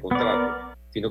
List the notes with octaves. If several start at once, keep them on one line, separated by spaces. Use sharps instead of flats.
B3 A#4 D5